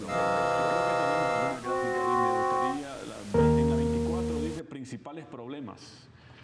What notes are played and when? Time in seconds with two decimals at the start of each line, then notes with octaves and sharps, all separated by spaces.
0.08 C3 E3 D#5 F5 E6
1.64 C4 F#4
3.34 D#2 A#3 A#4